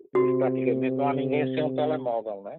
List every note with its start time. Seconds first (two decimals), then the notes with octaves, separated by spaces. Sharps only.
0.15 C3 F#4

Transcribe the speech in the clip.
hoje praticamente não há ninguém sem um telemóvel, não é?